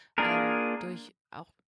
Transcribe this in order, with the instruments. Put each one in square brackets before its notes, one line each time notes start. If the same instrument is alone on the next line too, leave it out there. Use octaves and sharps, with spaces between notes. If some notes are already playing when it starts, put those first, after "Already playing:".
[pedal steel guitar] A#3 D4 F4 G#4 A#4